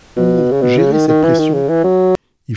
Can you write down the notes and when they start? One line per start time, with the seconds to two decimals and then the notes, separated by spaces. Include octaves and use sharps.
0.17 B2
0.52 C#3
0.62 B2
0.78 C#3
0.93 D#3
1.08 D#3
1.23 E3
1.39 D#3
1.53 C#3
1.69 E3
1.84 F#3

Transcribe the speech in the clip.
pour gérer cette pression, il